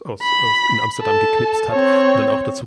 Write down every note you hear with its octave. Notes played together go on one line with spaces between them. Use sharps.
B5
A4 A5
C4 C#5